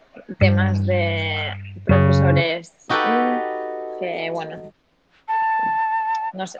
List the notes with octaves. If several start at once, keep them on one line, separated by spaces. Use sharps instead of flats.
G2
F#2 C#3
D#4 F#4 G4 A4 B4
A5